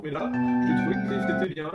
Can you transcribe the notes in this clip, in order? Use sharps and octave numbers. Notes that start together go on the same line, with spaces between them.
B3 G5
B2 A5
B2 G5
G3
F#5
C4 G5
A3 F#5
C4 E5
C4 F#5